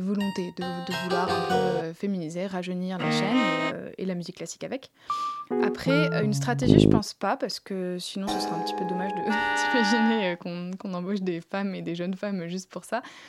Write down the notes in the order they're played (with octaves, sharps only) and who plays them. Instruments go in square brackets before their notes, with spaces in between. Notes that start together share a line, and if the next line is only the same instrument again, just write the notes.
[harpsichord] A#5
C4
C5 E5 G#5 A#5 C6
E4 G4 G#4
E2 F3 F4 G4 D#6
D2 A#3 B4 F#5
[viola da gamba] D#3 A#3
C4 D#4
[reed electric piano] D6
B3 F#4 G#4
E3 A4 F6
C#3
[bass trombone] G#1
[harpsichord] G#2 G3 B3 [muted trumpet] G#5
[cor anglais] D4 [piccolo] A#5